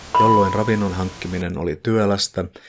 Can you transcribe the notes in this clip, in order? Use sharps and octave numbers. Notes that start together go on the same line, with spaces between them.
B5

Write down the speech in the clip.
jolloin ravinnon hankkiminen oli työlästä